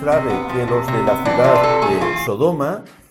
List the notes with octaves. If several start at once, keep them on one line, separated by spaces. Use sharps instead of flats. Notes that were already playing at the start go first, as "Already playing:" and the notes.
Already playing: C4
C3
B3
F3
C3
C3
B3
E3 D4
C3 F4
B4
C3 A4
A3 G#4
E3 F4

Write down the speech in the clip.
grave que los de la ciudad de Sodoma,